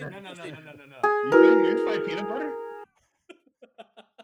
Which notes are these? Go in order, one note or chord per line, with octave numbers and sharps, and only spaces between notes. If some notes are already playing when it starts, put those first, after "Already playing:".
G#4
E4 F#4 A#4 B4